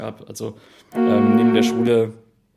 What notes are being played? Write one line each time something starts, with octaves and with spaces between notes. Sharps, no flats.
A#3 F#4